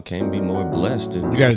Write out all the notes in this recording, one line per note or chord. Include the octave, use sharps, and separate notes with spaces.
F#2 F#3 A3 C4 D#4 A#4 D5
A#4 D5
D5 F#5
A1 A2 F#3
A#1 A2 F#3 C4 D#4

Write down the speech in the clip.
can't be more blessed. And You got to